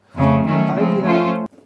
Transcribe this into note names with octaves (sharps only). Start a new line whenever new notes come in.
F2 C#3 A3
D#3 F#3 A3 C#4
C#3 F3 C4
F3 A3 C#4 F4 C5